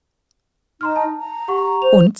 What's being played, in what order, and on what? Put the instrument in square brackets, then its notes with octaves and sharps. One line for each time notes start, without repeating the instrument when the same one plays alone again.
[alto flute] D#4 [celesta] A#5 C6 F6
[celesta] A5
[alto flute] A#5
[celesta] G4 F#5 C#6
[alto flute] C5 [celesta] F7